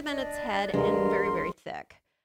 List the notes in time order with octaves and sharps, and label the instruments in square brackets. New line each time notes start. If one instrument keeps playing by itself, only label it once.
[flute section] D4 D5 D#5
[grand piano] E1 [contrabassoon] G2 [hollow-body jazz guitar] G#3 [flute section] A#4 C6